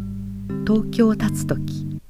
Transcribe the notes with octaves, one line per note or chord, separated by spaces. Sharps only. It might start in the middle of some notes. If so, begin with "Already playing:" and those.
Already playing: G#1 G#2 G3
D3 G3 C4 G4
G2 D3 G3 A#3 D#4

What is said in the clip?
東京を立つ時